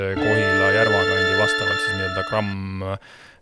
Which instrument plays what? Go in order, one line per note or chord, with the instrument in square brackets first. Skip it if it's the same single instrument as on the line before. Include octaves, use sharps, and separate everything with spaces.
[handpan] D4 [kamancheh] A4 [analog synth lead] E5 [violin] F6 A6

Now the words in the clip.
Kohila, Järvakandi vastavalt siis nii-öelda gramm,